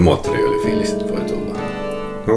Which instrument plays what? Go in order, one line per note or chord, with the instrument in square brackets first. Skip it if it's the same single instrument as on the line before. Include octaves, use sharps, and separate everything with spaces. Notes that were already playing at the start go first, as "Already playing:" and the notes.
[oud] E4 B4 [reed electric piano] G#4
[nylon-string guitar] G3 A3 D#4
[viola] D4 F4
[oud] D3 B3 [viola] A4 D5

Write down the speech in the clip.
moottoriöljyfiilis sit voi tulla? Mä oon